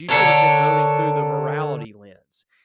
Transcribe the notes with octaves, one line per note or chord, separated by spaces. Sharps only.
D3 A4 A#4 C#5